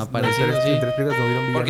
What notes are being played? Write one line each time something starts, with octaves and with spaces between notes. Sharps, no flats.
A#4
D#5
A#4